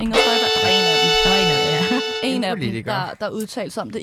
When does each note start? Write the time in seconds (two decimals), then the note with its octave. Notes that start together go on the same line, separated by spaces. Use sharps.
0.13 A4 F#5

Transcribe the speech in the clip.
Inger Støjberg, der var Ja. en af dem. Der var en af dem, ja. En af dem, der, der udtalte sig om det.